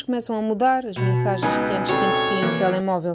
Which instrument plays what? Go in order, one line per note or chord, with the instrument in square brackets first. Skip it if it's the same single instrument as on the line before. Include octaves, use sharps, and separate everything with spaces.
[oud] B2
[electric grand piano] C#2 B3 G#5 [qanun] D#4 B4
[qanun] G3 C4 A4 [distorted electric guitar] C#5
[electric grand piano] E3 A#3